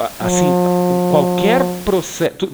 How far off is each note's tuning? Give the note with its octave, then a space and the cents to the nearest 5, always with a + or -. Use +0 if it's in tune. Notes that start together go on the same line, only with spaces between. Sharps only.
F3 +40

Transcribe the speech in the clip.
assim, qualquer processo.